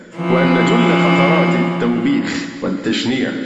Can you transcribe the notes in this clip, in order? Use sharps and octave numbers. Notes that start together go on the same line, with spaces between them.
E3 F3 C#4